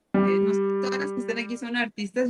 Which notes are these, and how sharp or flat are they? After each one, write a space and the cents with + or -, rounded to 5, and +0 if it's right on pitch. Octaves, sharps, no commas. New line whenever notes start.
G3 +5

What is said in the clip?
eh, no sé, todas las que están aquí son artistas.